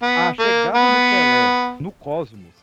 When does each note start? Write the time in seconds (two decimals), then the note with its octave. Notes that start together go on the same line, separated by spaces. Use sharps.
0.02 B3
0.39 A#3
0.75 B3